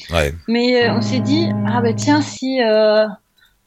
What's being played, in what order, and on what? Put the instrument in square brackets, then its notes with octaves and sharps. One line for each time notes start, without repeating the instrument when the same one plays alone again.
[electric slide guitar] A2 C3 [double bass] G#3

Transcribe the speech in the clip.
Ouais. Mais euh, on s'est dit, ah ben tiens, si, euh,